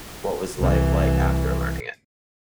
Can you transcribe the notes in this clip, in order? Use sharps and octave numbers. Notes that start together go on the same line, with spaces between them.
C2 E3